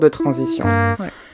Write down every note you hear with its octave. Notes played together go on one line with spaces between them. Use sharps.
E4
G2 A#3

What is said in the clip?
de transition. Ouais.